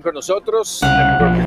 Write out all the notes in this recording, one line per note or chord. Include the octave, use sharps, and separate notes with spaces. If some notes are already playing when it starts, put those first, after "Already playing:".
C2 C#3 F5 F#5
B1 F3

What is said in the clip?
con nosotros. Les recuerdo que es